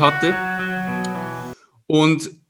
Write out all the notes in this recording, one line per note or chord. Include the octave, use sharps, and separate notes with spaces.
F#4
F#3
F#3
B2
E3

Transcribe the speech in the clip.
hatte. Und